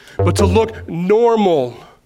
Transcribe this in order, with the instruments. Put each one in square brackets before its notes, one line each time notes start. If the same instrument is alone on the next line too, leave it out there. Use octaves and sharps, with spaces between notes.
[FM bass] G2
F2